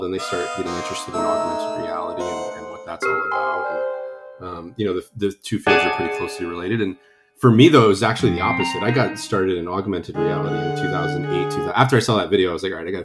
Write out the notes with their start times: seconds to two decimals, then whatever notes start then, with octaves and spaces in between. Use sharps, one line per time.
0.18 B3 D#5 F5
0.65 A#3 C4 D#4 F#5
1.14 G#3 A3 D#4 E6
2.20 C5 F#5
3.02 G4 A#4 F6
3.32 C5 G5 G#5 C6
3.65 C5 D5
5.67 G#4 D5 F#5 G#5 A5
8.19 F2
8.38 C4
8.60 A#5
8.88 D#4
10.15 D3 G#3
10.48 F#5
11.25 G#4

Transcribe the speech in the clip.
then they start getting interested in augmented reality and, and what that's all about. And um, you know the, the two fields are pretty closely related. And for me though it was actually the opposite i got started in augmented reality in 2008 2000, after i saw that video i was like all right i got to